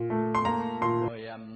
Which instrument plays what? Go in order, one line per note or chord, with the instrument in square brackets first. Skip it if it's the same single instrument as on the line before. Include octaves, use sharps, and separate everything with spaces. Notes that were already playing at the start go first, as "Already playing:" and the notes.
Already playing: [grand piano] A#2
A3
C6
A#3 A#5
A#2 C6